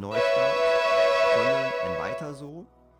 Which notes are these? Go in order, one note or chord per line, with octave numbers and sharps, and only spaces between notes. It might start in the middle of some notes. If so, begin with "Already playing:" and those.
B4 C#5 E5